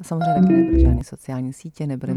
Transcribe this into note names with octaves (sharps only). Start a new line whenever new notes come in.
F5
F#3
E4
C2
B2